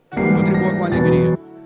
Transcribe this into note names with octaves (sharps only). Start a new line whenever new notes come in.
G#2 E3 G3 A#3 C7
C7
A#6
E2 B2 F#3 B3 A6